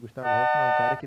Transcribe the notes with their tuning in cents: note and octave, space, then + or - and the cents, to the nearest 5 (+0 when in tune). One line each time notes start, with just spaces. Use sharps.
D#5 -35 F#5 +15 A5 +35